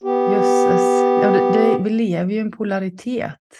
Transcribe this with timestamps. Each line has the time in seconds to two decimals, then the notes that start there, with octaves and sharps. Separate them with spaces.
0.04 B3 G4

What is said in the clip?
jösses. Ja, det, det, vi lever ju i en polaritet.